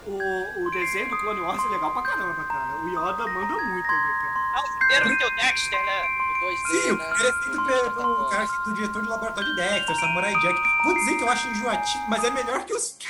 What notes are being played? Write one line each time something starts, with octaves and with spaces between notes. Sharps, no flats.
G6 G#6
C6
D7
C7
D#6
C6
G6
A#5
D#6
A#6
A#5
G#6
A#6
C6 G#6
C6
G6 C7
D#7
G6
D7
C6 C7
D7
C6
D7
F6 D#7
F6
C6
C6
F6
F6
G6 G7
F7
A#5
D7
D#7
D#6 D7
D7
A#5
C7
G6
G#5
D#6